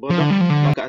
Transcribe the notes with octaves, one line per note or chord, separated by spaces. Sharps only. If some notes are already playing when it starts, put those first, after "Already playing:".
F3
D3
G3
F3
D3